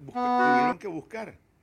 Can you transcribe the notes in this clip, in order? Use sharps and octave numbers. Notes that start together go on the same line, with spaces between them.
B3
F#4